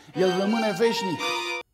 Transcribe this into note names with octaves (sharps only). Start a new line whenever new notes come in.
B3 F#4 G6
G5 F6
A#4 A#5
F4 B4 A#5 D6 D#6